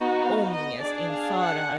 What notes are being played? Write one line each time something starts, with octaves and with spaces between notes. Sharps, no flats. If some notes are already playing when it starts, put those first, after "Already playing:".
Already playing: B3 D#4 F#4
F5
D#5
D4 G#4 D5
F5
F#5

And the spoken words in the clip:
ångest inför det här.